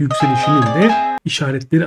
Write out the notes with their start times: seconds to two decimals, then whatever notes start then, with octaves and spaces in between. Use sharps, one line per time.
0.11 D#5
0.20 C4 D#4 G#4 E5
0.43 D#5
0.62 C#5
0.66 D5
0.82 D#5
0.89 C4 D#4 G#4 E5